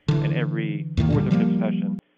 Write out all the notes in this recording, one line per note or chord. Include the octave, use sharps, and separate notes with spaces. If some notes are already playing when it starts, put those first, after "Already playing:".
D3 E3
D#2 A2 D#3 A#3
A#2 D3 G3
F3 G3 G#3 A#3